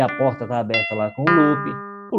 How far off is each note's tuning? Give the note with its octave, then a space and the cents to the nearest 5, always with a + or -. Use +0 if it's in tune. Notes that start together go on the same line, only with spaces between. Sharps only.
D4 +0
F5 -45
G3 +45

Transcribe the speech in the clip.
a porta está aberta lá com o Lupe. O